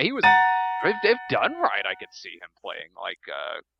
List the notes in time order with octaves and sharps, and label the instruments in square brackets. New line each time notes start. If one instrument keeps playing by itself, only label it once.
[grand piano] F#5 A#5 A6 D#7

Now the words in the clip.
He was. If, if done right, I could see him playing like uh,